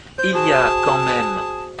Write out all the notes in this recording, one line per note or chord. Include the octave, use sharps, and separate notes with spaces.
C5 G6
F#4 G#4 A5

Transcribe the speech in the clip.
il y a quand même